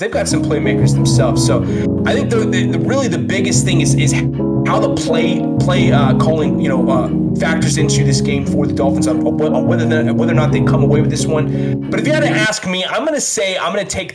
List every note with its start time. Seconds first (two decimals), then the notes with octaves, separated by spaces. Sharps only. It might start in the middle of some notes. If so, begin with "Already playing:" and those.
0.12 E2
0.30 C#3 G#3 D#4
0.47 E2
0.64 C#3 G#3 D#4
0.81 C#2
0.98 B2 A#3 E4
1.15 C#2
1.31 B2 A#3 E4
1.49 F#2
1.65 E3 G#3
1.84 F#2
2.00 E3 G#3
2.17 B2
2.34 G#3 B3 E4
2.51 B2
2.68 G#3 B3 E4
2.85 G#2
3.02 E3 B3
3.19 G#2
3.36 E3 B3
3.54 C#2
3.70 C#3 E3 B3 E4
3.87 C#2
4.04 C#3 E3 B3 E4
4.21 C#3
4.38 G#3 C#4 E4
4.56 C#3
4.73 G#3 C#4 E4
4.89 D#3
5.07 A#3 C#4
5.23 D#3
5.40 A#3 C#4
5.57 C#2
5.74 B2 G#3 B3
5.91 C#2
6.08 B2 G#3 B3
6.25 D#3
6.42 F#3 A#3 E4
6.59 D#3
6.76 F#3 A#3 E4
6.94 D#2
7.11 D#3 F#3 A#3 D#4
7.28 D#2
7.45 D#3 F#3 A#3 D#4
7.61 C#2
7.79 C#3 G#3
7.96 C#2
8.13 C#3 G#3
8.29 F#2
8.47 D#3 F#3
8.64 F#2
8.81 D#3 F#3
8.98 D#3
9.15 A#3 C#4
9.31 D#3
9.49 A#3 C#4
9.65 A#2
9.82 A#3 C#4 E4
10.00 A#2
10.17 A#3 C#4 E4
10.34 C#2
10.51 B2 G#3 B3 D#4
10.69 C#2
10.85 B2 G#3 B3 D#4
11.02 C#3
11.19 G#3 C#4 F#4
11.37 C#3
11.53 G#3 C#4 F#4
11.71 C#3
11.88 E3 A#3 D#4
12.05 C#3
12.21 E3 A#3 D#4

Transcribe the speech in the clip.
They've got some playmakers themselves. So I think the, the really the biggest thing is is how the play play uh, calling you know uh, factors into this game for the Dolphins on, on whether whether or not they come away with this one. But if you had to ask me, I'm going to say I'm going to take